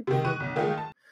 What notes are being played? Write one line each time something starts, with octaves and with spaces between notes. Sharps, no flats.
C3 D#3
C#6 F#6 D#7
B1
D#3 A3 F4 G#4
A5